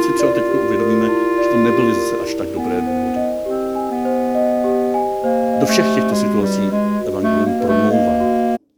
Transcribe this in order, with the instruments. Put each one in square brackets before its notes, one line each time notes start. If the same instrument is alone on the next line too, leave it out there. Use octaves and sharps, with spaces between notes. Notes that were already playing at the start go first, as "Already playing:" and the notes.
Already playing: [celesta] E4 G4 A#4 [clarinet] F4
[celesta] D5
[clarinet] F4
[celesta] G4
A#4
E4
D5
G4
A#4
E4
[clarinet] B3 [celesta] G#5
[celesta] C5
D#5
[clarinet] C4 [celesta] G4
[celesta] G#5
[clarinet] B3
[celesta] C5
D#5
G4
G#5
[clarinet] A#3 [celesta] C5
[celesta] D#5
[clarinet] A3
[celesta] G4
[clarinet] G#3 [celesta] F#4
[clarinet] G3 [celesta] B4
[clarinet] G#3 [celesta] D#5
[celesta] F#4
[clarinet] A3
[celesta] F#4
[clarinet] A#3
[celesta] B4
[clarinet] A3
[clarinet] A#3 [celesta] D#5
[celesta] F#4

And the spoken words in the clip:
si třeba teď uvědomíme, že to nebyly zase až tak dobré důvody. Do všech těchto situací evangelium promlouvá.